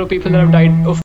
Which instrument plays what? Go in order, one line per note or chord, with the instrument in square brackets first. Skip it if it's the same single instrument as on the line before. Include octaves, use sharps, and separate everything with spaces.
[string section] E3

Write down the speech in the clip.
of people that have died of